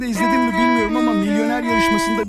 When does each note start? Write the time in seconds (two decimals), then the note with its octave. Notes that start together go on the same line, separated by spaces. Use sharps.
0.16 E4
0.54 E4
0.91 D#4
1.28 D4
1.66 E4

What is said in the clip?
de izledin mi bilmiyorum ama milyoner yarışmasında